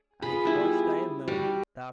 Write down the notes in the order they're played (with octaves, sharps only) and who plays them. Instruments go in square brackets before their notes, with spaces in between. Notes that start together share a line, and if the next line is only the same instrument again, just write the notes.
[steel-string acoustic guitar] B3 F4 G#4 [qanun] B5
[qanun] G3 E4
[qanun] G3 [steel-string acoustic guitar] F#4